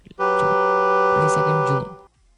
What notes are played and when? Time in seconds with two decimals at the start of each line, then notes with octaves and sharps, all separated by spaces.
0.19 F#3 G4 B4